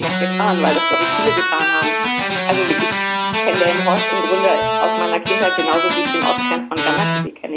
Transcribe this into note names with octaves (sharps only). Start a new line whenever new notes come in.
E3
F#3
D4
E4
C4
D4
E4
F#4
G4
A3
B3
G3
G3
F#3
C3
G3
A3
G3
A3
G3
G3
F#3
A3
A3
F#4
F#4
E4
D4
C4
B3
B3
D3
E3